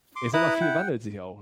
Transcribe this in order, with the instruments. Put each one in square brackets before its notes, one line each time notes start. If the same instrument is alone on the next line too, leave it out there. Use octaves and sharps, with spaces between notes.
[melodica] C6 D6
[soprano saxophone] E4 [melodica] B4 A#5 D#6
[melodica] F#5 G5